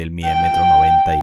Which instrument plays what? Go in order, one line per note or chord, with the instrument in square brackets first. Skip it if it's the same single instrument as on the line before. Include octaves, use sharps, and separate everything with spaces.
[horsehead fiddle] G5